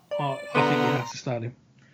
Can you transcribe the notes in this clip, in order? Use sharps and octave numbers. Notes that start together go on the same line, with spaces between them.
D5
D3 B3 A#5 C6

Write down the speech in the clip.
I, I think you have to start him.